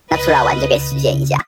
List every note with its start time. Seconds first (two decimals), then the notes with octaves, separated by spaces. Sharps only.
0.12 C#2 B4 D#5
0.52 C#2
0.92 C#3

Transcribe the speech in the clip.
那出来玩就可以实现一下。